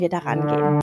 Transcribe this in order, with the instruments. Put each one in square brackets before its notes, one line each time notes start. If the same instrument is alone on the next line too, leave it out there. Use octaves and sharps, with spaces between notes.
[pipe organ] D3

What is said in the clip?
wir daran gehen,